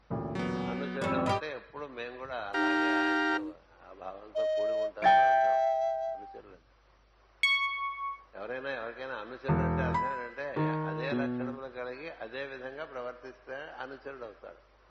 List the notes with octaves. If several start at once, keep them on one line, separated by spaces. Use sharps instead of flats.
A1 D2 A#2
F#3 B3
G#1 F2 G3 C#4 E6
G2 G4 D#5 B5
D#4 G4 F5 A#5
D#5
E5 G5 A6 D7
C#6
E1
B5
D#3
B2